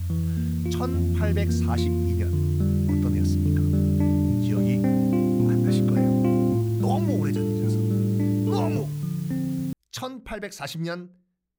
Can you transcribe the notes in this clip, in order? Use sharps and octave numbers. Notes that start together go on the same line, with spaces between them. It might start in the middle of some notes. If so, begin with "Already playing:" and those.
Already playing: F2
E3
A#3
F4
F2
E3
A#3
F4
F2
D3
G3
D4
F2
D3
G3
D4
A#2
G3
C4
F4
A#2
G3
C4
F4
A2
G3
D4
A4
A2
G3
D4
A4
D3
F3
C4